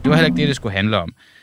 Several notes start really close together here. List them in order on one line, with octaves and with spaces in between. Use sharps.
C4 F3 B3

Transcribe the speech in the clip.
Det var heller ikke det, det skulle handle om.